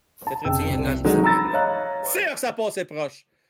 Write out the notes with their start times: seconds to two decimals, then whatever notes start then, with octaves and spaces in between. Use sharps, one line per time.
0.27 A5
0.45 F1 C#3 G5 E6
0.70 C2 C3
1.04 D#3 E3 F#3 G#3 A3 D#4
1.24 A#5 B5 E6 A6 A#6
1.53 C#5 D#5 F5 A#5 F#6